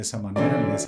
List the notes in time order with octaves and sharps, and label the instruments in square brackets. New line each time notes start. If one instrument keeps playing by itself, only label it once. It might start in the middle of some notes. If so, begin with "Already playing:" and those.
[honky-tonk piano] D3 D5 [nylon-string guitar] E3 F#3 C#4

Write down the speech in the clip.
esa manera le des